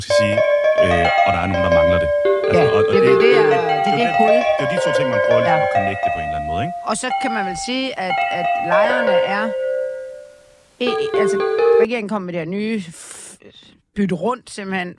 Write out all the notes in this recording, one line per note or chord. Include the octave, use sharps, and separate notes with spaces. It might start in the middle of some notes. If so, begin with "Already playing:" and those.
D5
D5
D#5
D#5
D#5
F5
G5
F5
D5
D5
G4
A4
A4
A#4
G4
A4
A4
F5
G5
G5
F5
F5
D#5
D#5
D5
C5
D5
C5
D5
D5
D#5
G5
F5
F5
G5
G5
F5
F5
D#5
D5
C5
C5
A4
G4
A4
A#4